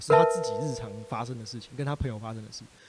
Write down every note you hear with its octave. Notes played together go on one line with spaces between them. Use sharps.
A#4 B4 E5 A5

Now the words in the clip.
是他自己日常发生的事情，跟他朋友发生的事。